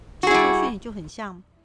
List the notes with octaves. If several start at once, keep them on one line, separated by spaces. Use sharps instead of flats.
G3 E4 F#4 G#4